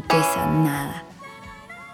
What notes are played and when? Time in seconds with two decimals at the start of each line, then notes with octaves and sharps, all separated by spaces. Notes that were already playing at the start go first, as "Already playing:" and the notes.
0.10 E3 C#4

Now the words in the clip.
pesa nada.